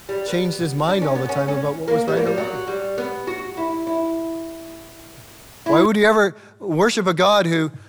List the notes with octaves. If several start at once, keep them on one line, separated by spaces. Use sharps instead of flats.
G3
B3
D4
C#4
B3
C#4
C#4
A#3
G3
A#3
G3
F#3
G3
B3
F#4
E4
E4
E4